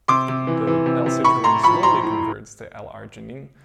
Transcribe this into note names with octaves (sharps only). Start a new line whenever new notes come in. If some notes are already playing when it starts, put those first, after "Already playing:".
C3 C6 D6
C3
E3
E3
C3
C3
A2 B5 C#6
A2 A#5 C6
F3 B5 C#6
F3 A#5 C6
A2